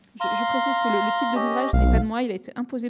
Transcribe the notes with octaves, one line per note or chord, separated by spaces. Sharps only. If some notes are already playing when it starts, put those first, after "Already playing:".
F5 A#5 C6
C#4 G4 D#5
B1 F5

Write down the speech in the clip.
Je, précise que le, titre de l'ouvrage n'est pas de moi, il a été imposé